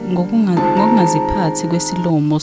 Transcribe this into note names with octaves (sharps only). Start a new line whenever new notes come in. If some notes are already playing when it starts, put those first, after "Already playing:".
Already playing: D3 G3 A#3 D4
D#3 G#3 C4 F4 A5
A#5
A5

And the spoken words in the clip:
ngokunga- ngokungaziphathi kwesilomo